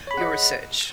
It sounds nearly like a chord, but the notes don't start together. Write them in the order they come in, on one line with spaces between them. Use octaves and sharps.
C#5 B5 G#4 F#5 D#5